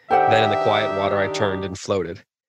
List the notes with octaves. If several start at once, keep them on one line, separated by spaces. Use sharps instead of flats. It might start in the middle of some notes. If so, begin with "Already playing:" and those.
D#3 D4 G4 A4 C5 E5 F#5 G5